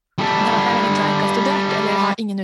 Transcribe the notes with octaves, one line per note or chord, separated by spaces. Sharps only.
G3 A4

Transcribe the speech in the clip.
Og Det er derfor jeg er veldig glad jeg ikke har studert, eller har ingen